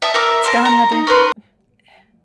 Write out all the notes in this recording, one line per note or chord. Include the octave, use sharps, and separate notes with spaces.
E5 A5 D#6
A#4 E5 D6
A#4 A5 C6
A#5
D#4
C#4 A#4 B4 C6